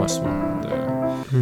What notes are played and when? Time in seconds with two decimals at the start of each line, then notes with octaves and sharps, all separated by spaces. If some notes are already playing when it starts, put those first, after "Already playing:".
Already playing: E3
0.10 C4
0.25 G2
0.41 E4
0.56 A3
0.72 C4
0.87 C3
1.02 E4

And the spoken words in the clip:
lancement de,